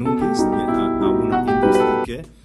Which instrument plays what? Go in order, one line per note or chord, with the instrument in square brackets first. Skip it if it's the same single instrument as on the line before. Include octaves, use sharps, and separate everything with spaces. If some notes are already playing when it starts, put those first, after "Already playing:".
[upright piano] B2 [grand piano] A4
[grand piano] G4
[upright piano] G3 D#4 F#4
[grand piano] G4
[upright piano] B2 [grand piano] E4
[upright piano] G3 D#4 F#4
[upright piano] B2 [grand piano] F#4
[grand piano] G4
[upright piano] G3 D#4 F#4 [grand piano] B4
[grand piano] B4
A4